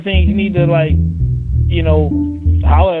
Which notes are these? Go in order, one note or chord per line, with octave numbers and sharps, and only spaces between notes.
D#2
G#3
D3
E2
B1
D#1
E2
D4
E2
D#2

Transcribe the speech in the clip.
the things you need to like, you know, holler